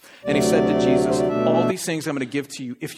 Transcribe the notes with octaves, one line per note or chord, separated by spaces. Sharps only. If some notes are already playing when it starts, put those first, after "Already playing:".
D2 C3 F#3 A3 D5
C5
D5
B2 A3 D4 E5
E5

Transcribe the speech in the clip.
And he said to Jesus, All these things I'm going to give to you if